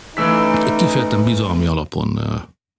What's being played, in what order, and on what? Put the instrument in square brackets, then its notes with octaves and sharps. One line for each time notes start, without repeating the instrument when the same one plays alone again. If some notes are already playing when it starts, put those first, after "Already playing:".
[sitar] C#3 E3 [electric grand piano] A3 E6 B6 [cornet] D#4 [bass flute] B4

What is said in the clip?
egy kifejezetten bizalmi alapon